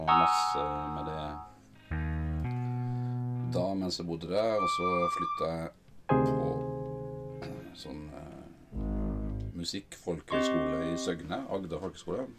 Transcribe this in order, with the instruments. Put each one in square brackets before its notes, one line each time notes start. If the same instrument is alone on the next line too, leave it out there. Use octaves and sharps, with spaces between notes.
[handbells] F#5 G#5 A#5 C#6 D#6 E6
[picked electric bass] D#2
B2
[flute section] D6
[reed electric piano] D2 C3 D#3 G#4 C5 G#5
[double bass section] G#1
[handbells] C4 G4 D#5 C6 C#6